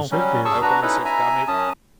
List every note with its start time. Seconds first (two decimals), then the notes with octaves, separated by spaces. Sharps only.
0.11 F#3 G3 C#4
0.45 G#4 A5 C#6 E6
0.62 D4 F#4 B4 A#5
0.82 C#4 D#4 E4 A4 B4
1.05 E5 G#5 A#5
1.48 F#2 C#4 A5 D#6